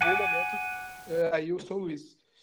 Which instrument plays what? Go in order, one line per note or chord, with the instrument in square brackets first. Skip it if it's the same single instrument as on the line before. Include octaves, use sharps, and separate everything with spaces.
[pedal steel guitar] F#5 G#5 D6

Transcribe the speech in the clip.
bom momento uh, aí o São Luís.